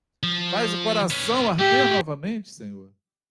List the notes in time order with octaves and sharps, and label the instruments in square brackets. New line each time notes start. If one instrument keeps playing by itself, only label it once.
[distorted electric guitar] F3
B3 C#4
[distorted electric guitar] A3 E4 [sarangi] G4